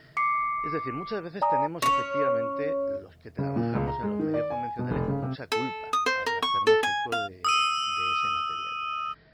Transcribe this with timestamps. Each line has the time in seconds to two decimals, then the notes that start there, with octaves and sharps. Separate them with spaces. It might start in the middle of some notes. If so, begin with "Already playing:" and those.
0.17 D6 C7 C#7
1.42 D5 G#5 A#5 D#6
1.82 C#4 C#5
3.38 C#3
3.56 A#2
3.75 C#2
3.87 A#5
4.03 G#3
4.19 D#3
4.34 D5
4.50 G#5
4.79 B2
4.91 F1
5.08 C#3
5.22 C3
5.52 A4
5.93 D#6
6.06 C5
6.26 A#4
6.42 C#6
6.67 A4
6.83 G#5
7.12 F5
7.45 D#6 E6 D#7